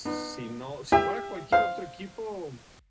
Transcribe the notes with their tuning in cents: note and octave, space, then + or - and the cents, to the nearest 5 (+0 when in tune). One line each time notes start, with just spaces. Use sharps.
B3 +0 D#4 -40
G4 +30 E5 +0 G5 +45
C5 +0 F5 +0